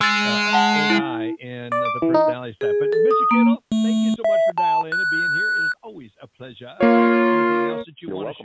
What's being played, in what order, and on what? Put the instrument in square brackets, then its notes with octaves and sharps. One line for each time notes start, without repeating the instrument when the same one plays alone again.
[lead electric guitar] G#3 [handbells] E6 A6
[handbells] F#5 A5
E4
[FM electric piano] D5
D6
E3
D#4
[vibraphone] G#4
A4
D#6
A#3
[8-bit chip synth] A3
E5
A5
F#6
[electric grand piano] A#3 C#5 [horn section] F4